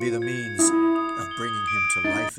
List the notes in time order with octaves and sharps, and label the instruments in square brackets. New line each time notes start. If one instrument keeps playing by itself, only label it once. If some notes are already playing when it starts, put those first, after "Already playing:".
Already playing: [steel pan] F4 [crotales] C#7
[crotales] G#6
[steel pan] E4 [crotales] D#6
[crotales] D#6
G7
D7
[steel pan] D#4 [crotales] A6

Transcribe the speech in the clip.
be the means of bringing him to life